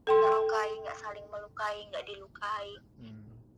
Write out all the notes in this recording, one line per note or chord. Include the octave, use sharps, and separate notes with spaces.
A4 G5 C6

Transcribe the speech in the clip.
terlukai nggak saling melukai nggak dilukai Hmm.